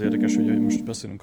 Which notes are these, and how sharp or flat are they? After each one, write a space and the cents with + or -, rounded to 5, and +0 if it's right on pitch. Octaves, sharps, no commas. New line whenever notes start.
G3 +20 A#3 +0 D4 +35